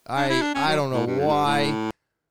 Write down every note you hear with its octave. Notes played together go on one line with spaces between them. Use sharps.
D4
E4
D4
C#4
F#3
A2
G2
F#2
A2
G2
A2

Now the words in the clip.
I I don't know why